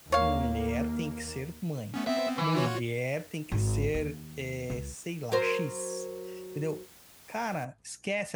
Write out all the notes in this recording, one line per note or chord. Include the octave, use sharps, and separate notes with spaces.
D#2 A#3 C#5 F5
A3 B3 C#4
B3 C4 E5
E3
F4 F#4 C#5
G#1
D#2
C#2
F#3 A#4 C5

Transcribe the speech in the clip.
mulher tem que ser mãe. Mulher tem que ser, é, sei lá, X. Entendeu? Cara, esquece.